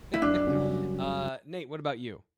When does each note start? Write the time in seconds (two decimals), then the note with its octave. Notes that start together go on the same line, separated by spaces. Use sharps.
0.14 E4
0.22 F#2 D4
0.47 C#3 G3 C#4 F#4
0.71 F#2